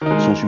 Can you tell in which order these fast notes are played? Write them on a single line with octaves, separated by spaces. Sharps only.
D#3 D#4 G#3